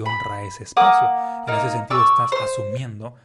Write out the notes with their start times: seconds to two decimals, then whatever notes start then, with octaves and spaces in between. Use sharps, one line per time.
0.06 B5
0.77 A#3 F#5 D6 D#6
1.47 A#3 D#4
1.90 D5 C#6 D6 E6
2.32 C5